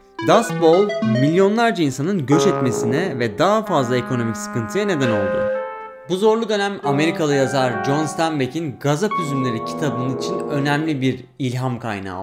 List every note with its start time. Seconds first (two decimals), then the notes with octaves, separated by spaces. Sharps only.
0.19 E4
0.34 B4
0.49 E3
0.73 G#4
0.89 E5
1.02 A3
1.15 D#5
2.32 C#3 G#4
2.70 A1
3.65 G#3
5.02 C5
5.55 A4
6.83 G3 G#4 F#5
7.31 F#3 G#3 F5 G5
7.72 F#4
9.11 E2 A#2 C#6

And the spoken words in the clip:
Dust Bowl milyonlarca insanın göç etmesine ve daha fazla ekonomik sıkıntıya neden oldu. Bu zorlu dönem Amerikalı yazar John Steinbeck'in Gazap Üzümleri kitabının için önemli bir ilham kaynağı